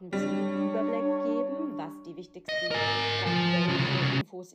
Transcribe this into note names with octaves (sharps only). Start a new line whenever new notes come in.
G3 D4 C#5
D#5
A#4 G#5
F3
C2 C#3